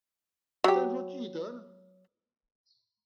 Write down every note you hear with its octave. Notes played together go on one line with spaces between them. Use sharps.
F#3 G4